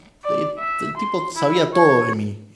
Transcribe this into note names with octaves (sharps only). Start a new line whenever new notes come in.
D5
E5
C6
E4
C#5